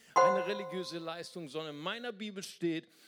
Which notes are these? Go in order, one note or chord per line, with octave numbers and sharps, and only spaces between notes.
C5 F#5 B5 C6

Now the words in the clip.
eine religiöse Leistung, sondern in meiner Bibel steht